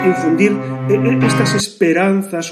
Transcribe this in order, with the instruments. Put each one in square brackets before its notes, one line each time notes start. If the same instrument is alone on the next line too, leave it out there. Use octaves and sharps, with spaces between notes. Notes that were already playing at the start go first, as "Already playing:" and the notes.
Already playing: [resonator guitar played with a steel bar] F#2 C#3 F#3 C4 F#4
[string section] C3
[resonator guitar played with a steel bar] D#3 G#3 D#4 G#4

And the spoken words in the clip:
infundir eh, estas esperanzas